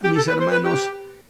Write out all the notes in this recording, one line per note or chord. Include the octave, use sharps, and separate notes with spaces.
G4
A4
B4
C5
B4
G4